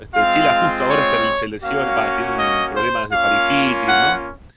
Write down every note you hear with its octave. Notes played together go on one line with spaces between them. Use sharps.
G#3 C4 F4 F5
C#5
A#3 C#4 F#4 F5
D#5
C5
A#3 C#4 F4 F5
F#5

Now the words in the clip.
Este, Chila justo ahora se, se lesiona, va, tiene un problema de faringitis, ¿no?